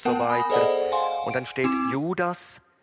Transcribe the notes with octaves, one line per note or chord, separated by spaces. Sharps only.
B3 A#4 F#5 A5
G#5 B5 D#6 A#6
G#4 A4 C5 D5 D#5 F#5
F5 F#5 G#5 C6
D7
C4 E4 D6 E7